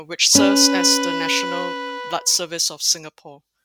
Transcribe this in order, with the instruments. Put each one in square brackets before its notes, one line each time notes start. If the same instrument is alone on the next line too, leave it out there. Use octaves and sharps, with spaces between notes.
[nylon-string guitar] C#4 [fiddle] B4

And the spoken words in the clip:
which serves as the National Blood Service of Singapore.